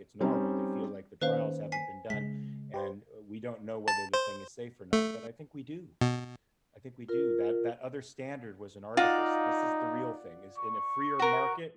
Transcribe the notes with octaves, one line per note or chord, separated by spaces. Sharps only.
G3 C4 C#4 D#4
D#3 A#3 C#4 B4 C5 F5
G#5 B6 C7
C#3 G#3 B6
G4 B4 C5
A5
C5
A3
B2
F4 A#4
D#4 F4 F#4 D5 F5
C#6
F#4 A#4